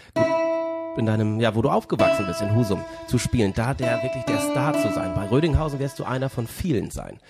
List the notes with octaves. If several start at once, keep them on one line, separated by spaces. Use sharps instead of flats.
E4
E4
E4
D4
E4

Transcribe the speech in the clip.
gut, in deinem, ja, wo du aufgewachsen bist, in Husum, zu spielen, da der wirklich der Star zu sein. Bei Rödinghausen wirst du einer von vielen sein.